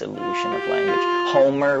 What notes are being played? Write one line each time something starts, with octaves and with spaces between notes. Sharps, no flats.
F4
G4
F4